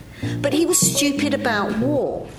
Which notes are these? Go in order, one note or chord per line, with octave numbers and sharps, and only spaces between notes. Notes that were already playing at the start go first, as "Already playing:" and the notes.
A#1
F#4
C#6
C2
C#5
G#2
G#3
A3
B2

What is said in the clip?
but he was stupid about war.